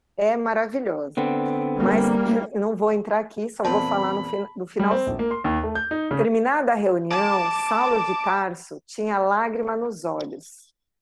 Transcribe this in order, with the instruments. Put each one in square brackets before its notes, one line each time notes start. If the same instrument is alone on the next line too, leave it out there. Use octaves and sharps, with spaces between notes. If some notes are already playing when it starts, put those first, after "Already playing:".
[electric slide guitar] D3 B3 C4
[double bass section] G3 A#3
[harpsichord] E2 A#2 [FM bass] C4 [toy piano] A5 [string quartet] B5
[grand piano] G3
C4
A#1
A#3
C6
D#2
A3
G6
D#4
C#3
[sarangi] A5 [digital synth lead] D6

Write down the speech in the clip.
é maravilhosa. Mas não vou entrar aqui, só vou falar no, no finalzinho. Terminada a reunião, Saulo de Tarso tinha lágrima nos olhos